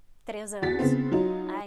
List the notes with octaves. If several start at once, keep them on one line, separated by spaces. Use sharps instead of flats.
E2 F#4 A6 B6
C#3 B3 C4
F#3 D#4 F4